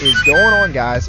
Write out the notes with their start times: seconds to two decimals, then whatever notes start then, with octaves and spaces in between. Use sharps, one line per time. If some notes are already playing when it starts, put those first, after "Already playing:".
0.05 G7
0.15 F#6
0.24 D#7
0.34 G6